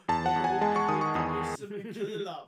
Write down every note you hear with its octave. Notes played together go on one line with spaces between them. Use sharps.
E2 A5
F#5
E2
G#5
G#3 A5
C#6
D#3 D#6
C#6
E2 D#6